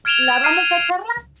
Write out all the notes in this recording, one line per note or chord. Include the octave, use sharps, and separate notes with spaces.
F6 G#6 D7 E7 F7 G7
G#6
F6 C7 D#7
D#7